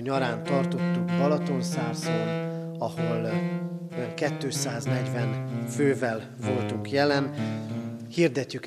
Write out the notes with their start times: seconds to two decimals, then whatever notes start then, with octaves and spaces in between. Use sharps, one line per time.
0.14 E3
0.46 F3
0.78 F3
1.08 F3
1.40 F3
1.72 D#3
2.03 E3
2.97 E3
3.29 F3
3.92 E3
4.23 D#3
4.55 C#3
4.86 C3
5.18 C3
5.49 A#2
6.43 G#2
7.06 D3
7.38 A2
7.69 A#2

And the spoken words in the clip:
nyarán tartottuk Balatonszárszón, ahol olyan 240 fővel voltunk jelen. Hirdetjük